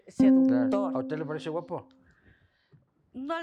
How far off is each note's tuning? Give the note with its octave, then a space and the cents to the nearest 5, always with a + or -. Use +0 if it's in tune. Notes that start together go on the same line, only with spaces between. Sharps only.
C4 +10